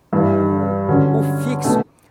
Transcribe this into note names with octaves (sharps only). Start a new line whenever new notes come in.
G2 E3 G3
D3 F#3 C#4
B2 A3